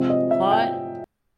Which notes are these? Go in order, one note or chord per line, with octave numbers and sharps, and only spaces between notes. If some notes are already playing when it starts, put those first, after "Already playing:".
Already playing: C3 F3 G#3 C4
D#5
E5
G5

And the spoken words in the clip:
Har